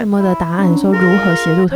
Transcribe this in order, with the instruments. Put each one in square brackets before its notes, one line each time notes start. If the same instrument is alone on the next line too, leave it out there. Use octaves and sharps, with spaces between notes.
[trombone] E4
[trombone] F#3 [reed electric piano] C#4 D4
[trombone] F4 [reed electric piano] G#4 [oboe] A#4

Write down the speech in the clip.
什么的答案？说如何协助他？